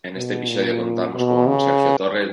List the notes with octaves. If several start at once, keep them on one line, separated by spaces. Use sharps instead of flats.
B2
A#2
B2
C#3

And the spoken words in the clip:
En este episodio contamos con Sergio Torres.